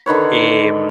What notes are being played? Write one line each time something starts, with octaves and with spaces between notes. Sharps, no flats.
D3 D#3 B4 C#5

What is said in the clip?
Eh,